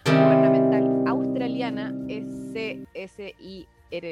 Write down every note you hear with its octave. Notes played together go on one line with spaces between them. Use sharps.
C3 D#3 G3 C4 C#4 E4